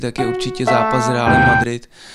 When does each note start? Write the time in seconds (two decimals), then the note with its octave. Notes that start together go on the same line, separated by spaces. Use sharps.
0.18 F#4
0.67 A3 E5
1.26 D#2 A2 C3 G5